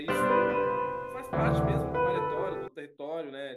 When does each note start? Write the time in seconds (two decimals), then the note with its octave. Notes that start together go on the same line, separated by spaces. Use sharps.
0.08 G3 B3 D4 G4 C5 D5
0.29 B4
0.50 B4
1.33 D2 C3 E3
1.94 B4
2.15 A4
2.37 G4